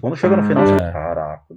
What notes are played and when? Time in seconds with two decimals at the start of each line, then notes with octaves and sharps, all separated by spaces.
0.23 G#2
0.56 G3 D4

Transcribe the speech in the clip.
Quando chega no final, você É. fala, caraca.